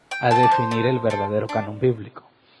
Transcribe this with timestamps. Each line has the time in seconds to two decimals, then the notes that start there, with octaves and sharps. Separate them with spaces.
0.11 G5
0.31 C4 A4 A5
0.43 D5
0.51 C5
0.71 A3
1.10 C4 A4
1.49 D4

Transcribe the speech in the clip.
a definir el verdadero canon bíblico.